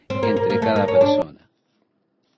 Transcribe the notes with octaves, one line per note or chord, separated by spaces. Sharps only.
C4
A#3
A#3
A#3
A3
A#3
C#4
D4